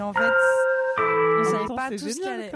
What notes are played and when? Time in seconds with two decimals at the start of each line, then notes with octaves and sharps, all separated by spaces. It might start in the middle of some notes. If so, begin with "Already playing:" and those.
0.16 C5 A#5 F6
0.98 E3 E4 A4 D6